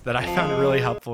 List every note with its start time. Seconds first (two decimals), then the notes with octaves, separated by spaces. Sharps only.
0.18 F2
0.27 F3
0.37 G#3